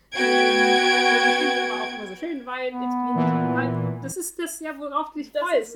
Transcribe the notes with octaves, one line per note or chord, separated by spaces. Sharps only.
B3 F#4 G5 G#6 D7
B3
A#2 E3